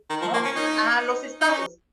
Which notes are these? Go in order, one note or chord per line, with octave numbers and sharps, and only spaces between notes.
D#3
F3
A#3
C#4
D#4
D#4
C#4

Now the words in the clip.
¿no? A los estados.